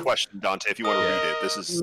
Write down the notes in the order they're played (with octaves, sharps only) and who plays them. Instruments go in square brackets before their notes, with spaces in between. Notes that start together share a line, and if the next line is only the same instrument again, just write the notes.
[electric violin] A#4 D#5 [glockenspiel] D#6